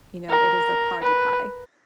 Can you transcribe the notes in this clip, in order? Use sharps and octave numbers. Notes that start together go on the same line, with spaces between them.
A#4
B4